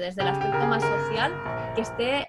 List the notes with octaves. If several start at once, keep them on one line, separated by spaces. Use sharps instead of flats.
C#3 G4
G4
C#3 A#4
G#4
G1 A#4
G1
A#1
A#1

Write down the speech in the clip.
desde el aspecto más social que esté